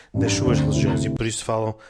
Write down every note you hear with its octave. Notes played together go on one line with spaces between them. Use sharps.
A1 G2 G3 D4
D2 D3 C4
D2 C3 A3 E4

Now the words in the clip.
das suas religiões. E por isso falam